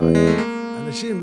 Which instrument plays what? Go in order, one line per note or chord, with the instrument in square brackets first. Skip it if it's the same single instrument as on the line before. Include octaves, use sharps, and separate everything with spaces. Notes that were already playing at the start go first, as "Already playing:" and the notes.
Already playing: [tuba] E2 [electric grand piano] C4
[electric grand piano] G#3
A3
A#3